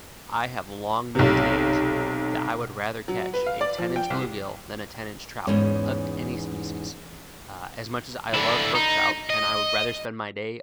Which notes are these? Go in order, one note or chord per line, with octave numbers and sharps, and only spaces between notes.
B1 C3
F#3
B4
F5
D5
F3
G5
C2
E2 G#2 C#4
D3 E4
D#4
D#5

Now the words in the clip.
I have long maintained that I would rather catch a 10 inch bluegill than a 10 inch trout of any species. Uh, as much as I love brook trout, and I would rather spend my day